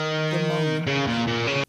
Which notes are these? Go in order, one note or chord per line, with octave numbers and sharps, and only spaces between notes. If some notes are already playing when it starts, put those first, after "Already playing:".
Already playing: D#3
C#3
A#2
A#2
C#3